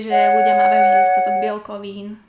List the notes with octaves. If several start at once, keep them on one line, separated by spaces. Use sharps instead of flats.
C#5 F#5